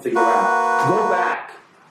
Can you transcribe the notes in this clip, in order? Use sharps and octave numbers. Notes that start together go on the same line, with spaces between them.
A#3 F#4 B4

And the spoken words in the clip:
figure out, go back